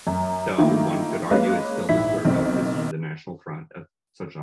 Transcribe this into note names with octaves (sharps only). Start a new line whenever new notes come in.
F#2
D#3 F3 A3 A#3 E4
G#3 A#3 C#4 B4 D#5 F5
A#1 G#2 E4 B6
F#1 B1 C4